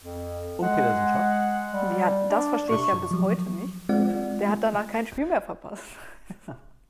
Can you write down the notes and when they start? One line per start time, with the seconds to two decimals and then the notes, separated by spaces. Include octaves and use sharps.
0.02 F2
0.61 G#3 F#5
1.73 G3
2.30 D4
2.69 C3 C#6
3.11 F3 F#3
3.89 G#3 C4 F4 D5 F#5